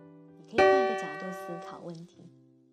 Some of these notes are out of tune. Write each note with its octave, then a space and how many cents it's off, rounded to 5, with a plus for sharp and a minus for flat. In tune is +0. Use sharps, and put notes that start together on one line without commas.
G4 -45 D5 +0